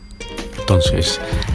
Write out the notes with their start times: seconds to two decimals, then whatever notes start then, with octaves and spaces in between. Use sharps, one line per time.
0.20 A#4
0.58 C5
1.04 C#4 G#4 B4
1.20 E4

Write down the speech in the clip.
Entonces,